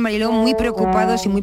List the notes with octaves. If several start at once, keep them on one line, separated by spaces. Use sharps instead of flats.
A3
F#3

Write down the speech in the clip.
Mariló muy preocupados y muy